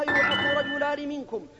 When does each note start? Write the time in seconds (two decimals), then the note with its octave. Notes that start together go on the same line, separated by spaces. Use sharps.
0.08 A6
0.16 B6
0.23 F6
0.31 F#7
0.39 A6